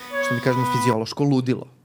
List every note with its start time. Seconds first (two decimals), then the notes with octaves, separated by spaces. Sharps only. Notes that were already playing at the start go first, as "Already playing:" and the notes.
Already playing: B3
0.12 C#5
0.43 B4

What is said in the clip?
što mi kažemo, fiziološko ludilo.